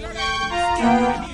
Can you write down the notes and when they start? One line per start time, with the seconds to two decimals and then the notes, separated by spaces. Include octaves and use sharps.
0.16 G5 C#6 G6
0.49 F4 A#5
0.79 A#3 B3 G5